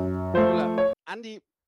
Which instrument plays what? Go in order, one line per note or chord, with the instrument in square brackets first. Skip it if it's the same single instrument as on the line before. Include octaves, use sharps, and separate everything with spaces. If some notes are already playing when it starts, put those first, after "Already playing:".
Already playing: [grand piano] F#2
F3 A3 C5
C#5